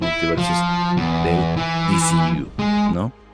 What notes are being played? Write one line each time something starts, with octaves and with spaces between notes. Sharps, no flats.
E4
F3
E2
E3
G#3